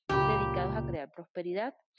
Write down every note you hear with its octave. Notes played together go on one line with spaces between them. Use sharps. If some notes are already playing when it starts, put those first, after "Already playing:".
C#2 A#2 G4 B5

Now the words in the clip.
dedicados a crear prosperidad,